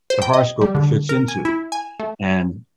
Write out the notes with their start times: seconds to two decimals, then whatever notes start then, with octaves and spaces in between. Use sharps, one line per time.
0.10 C5
0.22 G5
0.33 D#5
0.61 G3
0.75 D3
1.09 A#4
1.28 G#5
1.45 E4
1.72 G#5
2.00 A3